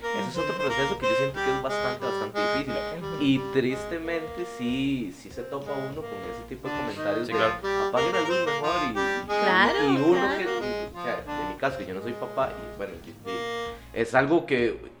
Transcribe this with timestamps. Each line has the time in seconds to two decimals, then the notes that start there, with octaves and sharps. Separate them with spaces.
0.02 A#3 A#4
0.35 C4 C5
0.58 C5
0.69 A#3 A#4
1.02 C4 C5
1.34 G3 G4
1.68 G#3
2.01 G3
2.34 G#3
2.67 G#3
3.01 G3
3.33 G3
3.66 G#3
3.99 A#3
5.32 C4
5.65 G#3
5.97 A#3
6.64 D3 D4
6.97 D#3 D#4
7.30 F3 F4
7.63 G3 G4
7.96 A#3 A#4
8.12 A#3 A#4
8.24 A#4
8.29 C4 C5
8.46 A#3 A#4
8.63 F3 F4
8.95 G3 G4
9.29 G#3 G#4
9.61 A#3 A#4
9.95 C4 C5
10.11 A#3 A#4
10.27 G3 G4
10.45 A#3 A#4
10.60 G#3 G#4
10.94 F3 F4
11.27 D3 D4
11.60 C4
11.93 G#3
13.26 A#3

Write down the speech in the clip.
Ese es otro proceso que yo siento que es bastante, bastante difícil. Eh, y tristemente sí, sí se topa uno con ese tipo de comentarios de apague la luz mejor y, claro, y, uno que, o sea, de mi caso, que yo no soy papá y bueno, es algo que